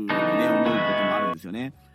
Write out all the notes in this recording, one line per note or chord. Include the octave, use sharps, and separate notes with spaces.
C#3 E3 B3 D#4 A4
G#3 B3 F#4 B4 E5